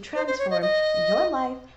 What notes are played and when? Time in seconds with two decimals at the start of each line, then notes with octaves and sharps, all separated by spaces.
0.15 C5
0.27 C5
0.39 C#5
0.50 D#5
0.62 D#5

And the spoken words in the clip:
transform your life